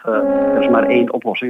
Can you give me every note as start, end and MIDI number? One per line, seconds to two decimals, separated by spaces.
0.14 1.04 56
0.14 1.04 60
0.14 1.04 61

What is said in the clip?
er is maar één oplossing.